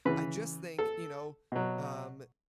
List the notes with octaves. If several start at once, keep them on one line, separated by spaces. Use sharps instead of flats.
C#3 E3 B4
A4
B2 F#3